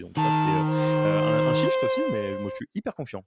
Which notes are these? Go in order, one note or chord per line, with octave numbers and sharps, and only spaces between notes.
D#3 A5
C5